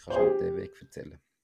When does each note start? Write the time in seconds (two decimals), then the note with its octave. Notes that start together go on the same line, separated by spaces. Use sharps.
0.10 C5
0.16 G#4
0.22 G4